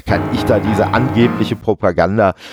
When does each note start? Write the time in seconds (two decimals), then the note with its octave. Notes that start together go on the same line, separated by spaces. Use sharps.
0.09 G1 F#2 D#3 G#3
0.36 G1 F#2 D#3 G#3
0.64 G1 F#2 D#3
0.92 G1 F#2 D#3
1.20 G#2 F3 A#3